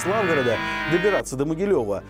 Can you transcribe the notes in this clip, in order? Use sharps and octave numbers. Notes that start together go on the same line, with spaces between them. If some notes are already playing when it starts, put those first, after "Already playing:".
Already playing: B2 F#3 A#3
B3 B4
D#3 G#3 E4 E5
D#4 D#5